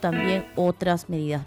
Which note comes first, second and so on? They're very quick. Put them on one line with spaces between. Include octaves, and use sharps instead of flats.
B3 A3 E4